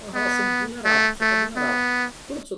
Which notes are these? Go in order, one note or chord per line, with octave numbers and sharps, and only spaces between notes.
B3
A3
A3
B3